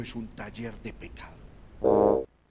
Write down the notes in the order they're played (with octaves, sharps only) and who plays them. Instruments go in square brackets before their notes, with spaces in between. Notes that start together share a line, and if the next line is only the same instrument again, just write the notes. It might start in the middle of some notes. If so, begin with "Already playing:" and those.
[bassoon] C2 [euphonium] G#2